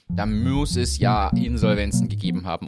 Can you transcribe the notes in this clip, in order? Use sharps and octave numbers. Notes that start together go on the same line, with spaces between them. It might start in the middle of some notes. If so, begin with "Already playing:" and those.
F#2 F3
F#1
F#2 F3
F#1
F#2 F3
C#2
B2 F#3 A#3
C#2
B2 F#3 A#3
C#2
B2 F#3 A#3
C#2
B2 F#3 A#3
G#2
F3 B3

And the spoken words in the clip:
da muss es ja Insolvenzen gegeben haben